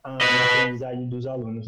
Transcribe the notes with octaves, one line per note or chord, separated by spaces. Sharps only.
B4 D#5